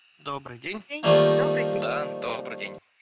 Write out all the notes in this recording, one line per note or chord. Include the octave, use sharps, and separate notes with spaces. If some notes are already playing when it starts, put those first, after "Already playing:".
D#3 F3 G3 A3 A#3